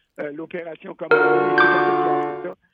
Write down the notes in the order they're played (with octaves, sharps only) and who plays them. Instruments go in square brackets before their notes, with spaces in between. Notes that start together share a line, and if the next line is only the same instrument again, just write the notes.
[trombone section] D3 F4 F#4 [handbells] A#4
[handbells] D6 G6